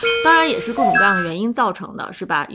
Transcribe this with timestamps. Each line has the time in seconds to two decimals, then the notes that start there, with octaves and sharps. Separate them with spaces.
0.03 A#4 F6 C#7 D#7 G7
0.78 F5 F#5
0.94 E6 G6 G#6 E7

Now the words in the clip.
当然也是各种各样的原因造成的，是吧？